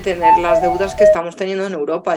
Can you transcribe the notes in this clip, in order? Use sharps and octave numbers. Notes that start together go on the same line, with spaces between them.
A5
E5
F#5
D#5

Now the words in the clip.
tener las deudas que estamos teniendo en Europa.